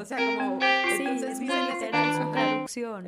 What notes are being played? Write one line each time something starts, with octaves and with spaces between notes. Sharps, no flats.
C4 A#4
C4
G4 C5
F4
C4
C4
F4 C5
F4
D#3 D4
D#3
C4 D4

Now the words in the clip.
O sea, como... Sí, entonces es muy ese literal tipo- su traducción.